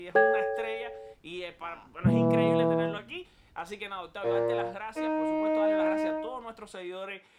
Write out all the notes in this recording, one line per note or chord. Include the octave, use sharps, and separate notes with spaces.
A4 C#5 G5 G#6
B2 E3 G3 A#3
A#2
D#4